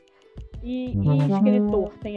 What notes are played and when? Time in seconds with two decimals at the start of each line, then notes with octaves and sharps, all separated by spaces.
0.93 G2
1.05 D3
1.16 D3
1.28 G3
1.40 G#3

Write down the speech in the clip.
E, e escritor, tem